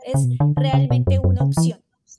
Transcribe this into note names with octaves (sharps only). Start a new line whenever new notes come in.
C#3
B2
D3
D3
C#3
B2
F#2
F#2
C#3
E3